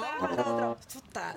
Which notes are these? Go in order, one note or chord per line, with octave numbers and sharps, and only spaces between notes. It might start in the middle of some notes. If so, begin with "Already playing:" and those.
F#2
F2
B2
A#2